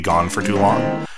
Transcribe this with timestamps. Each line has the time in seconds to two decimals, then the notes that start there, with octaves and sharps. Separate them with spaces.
0.09 G#3 D4 B4
0.41 G3 G#3 C4 D4 E7
0.56 G#1 D3 G#3 A3 C5
0.68 D#3 E3 B3 C4